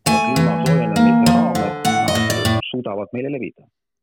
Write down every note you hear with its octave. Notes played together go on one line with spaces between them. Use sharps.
A3 G#5
E3
E3
A#3
F3
D3
A2 F#5
D#5
A2
D5
A2